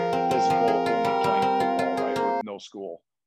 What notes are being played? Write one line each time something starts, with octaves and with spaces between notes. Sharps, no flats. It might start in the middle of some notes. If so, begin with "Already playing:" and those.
Already playing: F3 G#4 A#4
C4
C4 A#4
F3
G#4
F4
G3
G3
C4
F4
F4
G#4 C5
A#3